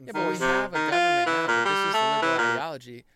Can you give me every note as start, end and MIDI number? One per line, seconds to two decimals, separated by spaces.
0.15 0.34 51
0.40 0.62 48
0.75 0.87 51
0.92 1.25 65
1.26 1.43 52
1.48 1.62 46
1.65 1.91 55
1.94 2.20 57
2.22 2.37 52
2.38 2.55 46